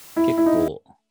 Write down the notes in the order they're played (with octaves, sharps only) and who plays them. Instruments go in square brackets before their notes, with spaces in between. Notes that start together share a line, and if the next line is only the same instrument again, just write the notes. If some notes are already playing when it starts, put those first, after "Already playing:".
[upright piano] E4
E4
D#4